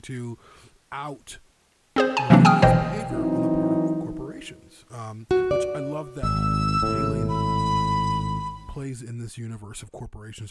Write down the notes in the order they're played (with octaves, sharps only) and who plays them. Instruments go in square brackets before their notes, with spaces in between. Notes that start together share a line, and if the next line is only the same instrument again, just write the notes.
[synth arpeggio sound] C4 G#4 C5
G#5 A5
C3 E3 F#3 A#3 C4 D4
G5 G#5 D#6 F6
G1 B2 E3 C5 D#5 G5
[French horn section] E3 F#3 C4 D#4 E4
[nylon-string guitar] F#4
D5
[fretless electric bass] G#1 [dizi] E6
[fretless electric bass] G#1 A2
[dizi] B5